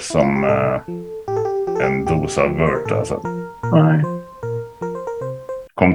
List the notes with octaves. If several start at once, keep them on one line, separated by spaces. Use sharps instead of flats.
E4
F4
G4
A2 A4
F3
A2 G4
A4
G4
F3 G4
A4
G4
A2 G4
F3
C5
A#4
A2 A4
F3 A#4
A#2 A#4
F3 C5
A#2 A#4
F3 A#4
C5
A#4
C3 C5
C5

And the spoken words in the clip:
som eh, en dos av Vört. Alltså. Nej. Kom